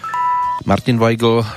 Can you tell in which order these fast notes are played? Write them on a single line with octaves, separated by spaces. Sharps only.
E6 A6 B5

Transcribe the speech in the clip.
Martin Weigl,